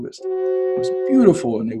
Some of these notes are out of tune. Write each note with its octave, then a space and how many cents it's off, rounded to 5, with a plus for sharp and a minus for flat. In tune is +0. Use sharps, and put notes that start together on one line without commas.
F#4 +15 C5 +0